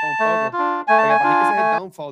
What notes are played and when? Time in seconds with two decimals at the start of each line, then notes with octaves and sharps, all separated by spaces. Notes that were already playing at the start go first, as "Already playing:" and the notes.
Already playing: A5
0.20 A3
0.53 F4
0.58 D4
0.88 A3 G#5
0.98 A5
1.09 G#5
1.23 D4 F4
1.56 A3